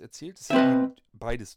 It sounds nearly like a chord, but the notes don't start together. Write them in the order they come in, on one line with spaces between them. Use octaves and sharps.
E5 C4 B4 D#5